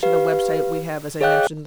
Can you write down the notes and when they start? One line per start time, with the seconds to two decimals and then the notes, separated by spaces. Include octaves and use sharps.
0.03 G4 B4 F5
1.21 G#4 C#5 D#5 F5 G5 F#6